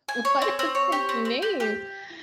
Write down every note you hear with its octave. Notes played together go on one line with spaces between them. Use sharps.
G#5
C#5
C4
C4
C#5
G4
C4
C4
G4
G4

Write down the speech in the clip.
What is his name?